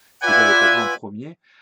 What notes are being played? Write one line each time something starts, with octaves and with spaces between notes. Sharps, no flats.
F4 B4 D5 E5 F#5 G#5